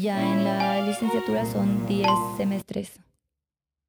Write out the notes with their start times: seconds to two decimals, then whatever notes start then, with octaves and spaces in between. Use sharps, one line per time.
0.13 A#2 C#4 E4
0.60 D5 F5 G#5
1.01 F#4 A#4
1.34 C2 A#2
2.04 A5 C6